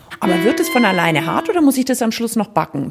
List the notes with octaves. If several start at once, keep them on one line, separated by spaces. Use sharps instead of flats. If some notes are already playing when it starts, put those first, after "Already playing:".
E4 F#4
C6
E4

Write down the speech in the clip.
Aber wird es von alleine hart oder muss ich das am Schluss noch backen?